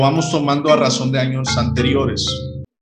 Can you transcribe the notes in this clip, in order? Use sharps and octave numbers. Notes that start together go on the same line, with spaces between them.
F5 F6
G#3 A#3 C4 A#4
E6
E2 A2 C#3 A3
G3 D4 D#4 F#4 A#4 B4
C3 C5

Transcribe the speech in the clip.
vamos tomando a razón de años anteriores.